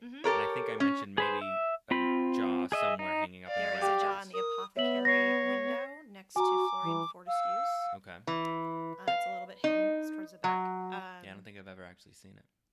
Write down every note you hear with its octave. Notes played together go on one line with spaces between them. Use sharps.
G4 A4 A#4 C#5
C#4
G#4 B4 C5
E5
C4 F4 B5
G#4 D#5 E5
D#4
D5 F5
G4
A#4 D#6
B3 C#5 E5 F#7
C#5 A#6 C7
F#4 G#5 A#5 D6
E3
F5 F#5 E6
E3
F5
D#4
F#3